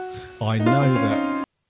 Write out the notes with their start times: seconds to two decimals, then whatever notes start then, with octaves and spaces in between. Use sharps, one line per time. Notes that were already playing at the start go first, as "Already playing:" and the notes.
Already playing: F#4
0.60 D#4
0.66 F4
0.82 C4
0.96 C#4
1.10 D#4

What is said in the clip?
I know that.